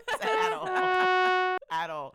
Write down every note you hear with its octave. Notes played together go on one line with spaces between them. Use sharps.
A4
F#4